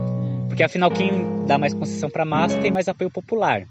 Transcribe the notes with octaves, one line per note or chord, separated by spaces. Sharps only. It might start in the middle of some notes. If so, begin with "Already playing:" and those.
Already playing: B2 F#3 C#5
G#2 F3 G#3 A#4
F#2 C#3 G#3
C#5